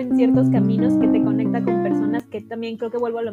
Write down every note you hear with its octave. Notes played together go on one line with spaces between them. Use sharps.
C4
C3
G3
D#4
C4
C3
G3
F4
D4